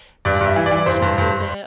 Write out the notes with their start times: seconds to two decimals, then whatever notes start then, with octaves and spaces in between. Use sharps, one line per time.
0.25 G2 D5
0.41 G2
0.46 E5
0.56 E3
0.66 D5
0.71 E3
0.86 G2 C5
1.02 G2
1.18 G2